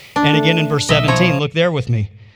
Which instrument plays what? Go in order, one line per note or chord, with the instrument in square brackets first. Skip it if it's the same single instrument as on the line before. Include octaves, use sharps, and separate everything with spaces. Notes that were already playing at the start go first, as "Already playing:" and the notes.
[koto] D4
[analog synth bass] A3
[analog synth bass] B1 [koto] D#5 E5
[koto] F3 C#5 A#5